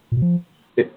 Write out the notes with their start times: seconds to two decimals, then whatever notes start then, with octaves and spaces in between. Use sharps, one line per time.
0.12 A#2
0.17 B2
0.22 F3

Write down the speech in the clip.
it,